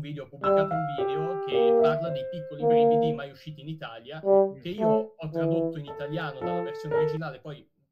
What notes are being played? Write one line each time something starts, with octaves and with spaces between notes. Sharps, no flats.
G3 E6
F5
G4
A#3 G4
E5
C5
A#3
G3
A3
E3
A4
F3 A4
A#4
A4